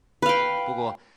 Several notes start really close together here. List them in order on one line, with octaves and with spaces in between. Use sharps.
B4 F5 G5